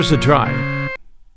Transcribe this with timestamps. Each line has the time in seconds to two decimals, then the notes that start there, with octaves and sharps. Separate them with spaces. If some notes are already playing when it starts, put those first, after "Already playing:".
Already playing: F3 C#5
0.12 A#2
0.45 C#3 C5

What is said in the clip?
us a try.